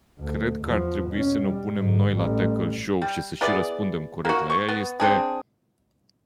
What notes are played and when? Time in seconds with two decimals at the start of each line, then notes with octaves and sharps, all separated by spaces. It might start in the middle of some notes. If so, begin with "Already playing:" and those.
0.19 D2
0.63 E2 F3
1.08 B2 C#4
1.45 G3
1.78 G#2 D3
2.12 A1 G3
3.02 G3
3.41 B3 E4 G#4 D5
4.25 A#3 F#4
4.50 C#6
4.69 B3
5.00 C4 D4 G#4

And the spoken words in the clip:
cred că ar trebui să ne punem noi la Tackle Show și să și răspundem corect la ea este